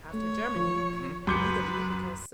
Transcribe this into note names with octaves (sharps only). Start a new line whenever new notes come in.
A3 C#5
F3 C#6
C#2 F#2 B4 C6 D6 G6 C#7